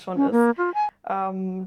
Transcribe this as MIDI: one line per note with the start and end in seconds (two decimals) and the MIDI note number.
0.16 0.27 61
0.31 0.51 58
0.58 0.72 65
0.74 0.83 80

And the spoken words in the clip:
schon ist, ähm,